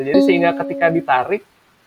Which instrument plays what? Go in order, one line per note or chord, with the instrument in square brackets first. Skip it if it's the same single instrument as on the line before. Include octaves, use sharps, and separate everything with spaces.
[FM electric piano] C#4